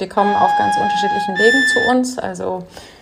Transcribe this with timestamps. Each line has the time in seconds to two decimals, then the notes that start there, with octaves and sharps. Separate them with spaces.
0.20 G#5
1.37 A6